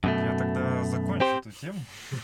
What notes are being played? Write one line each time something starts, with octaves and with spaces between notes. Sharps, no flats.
F#2 B2 A3
C4 G4 C5